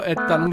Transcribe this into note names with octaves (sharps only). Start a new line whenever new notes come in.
A3 B3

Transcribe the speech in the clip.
at der er nogen,